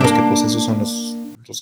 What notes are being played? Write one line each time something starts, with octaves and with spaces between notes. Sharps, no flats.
A#3 D4